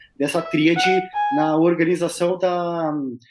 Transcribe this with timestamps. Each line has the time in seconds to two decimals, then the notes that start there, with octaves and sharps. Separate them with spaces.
0.37 E5
0.76 F#5
1.14 G#5